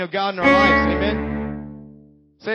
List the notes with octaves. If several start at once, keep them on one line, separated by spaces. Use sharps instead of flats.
D2 D3 A3 C#4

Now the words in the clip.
of God in our lives. Amen. Say